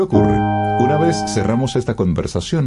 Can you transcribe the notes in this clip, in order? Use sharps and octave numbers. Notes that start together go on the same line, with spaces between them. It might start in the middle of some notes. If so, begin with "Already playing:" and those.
G#2 G5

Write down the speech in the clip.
ocurre? Una vez cerramos esta conversación,